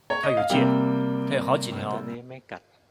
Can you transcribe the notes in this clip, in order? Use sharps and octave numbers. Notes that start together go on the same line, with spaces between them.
C#5
D#5
F5
C3 G3 A#3 G5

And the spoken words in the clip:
它有戒，它有好几条。